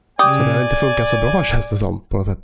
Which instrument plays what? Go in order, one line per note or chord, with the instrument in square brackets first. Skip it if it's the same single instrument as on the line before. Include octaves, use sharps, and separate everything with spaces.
[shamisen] G4 [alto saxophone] D5 [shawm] G#5 [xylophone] D#6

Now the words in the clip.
Så Mm. det hade inte funkat så bra känns det som på något sätt.